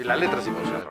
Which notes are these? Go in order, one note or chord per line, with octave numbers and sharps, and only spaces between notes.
F2 F#3
C#2 D4 G4 A#5 F#6
E3 F3 A3
D#3 E3 A3 D4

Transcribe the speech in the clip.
Y la letra es impresionante.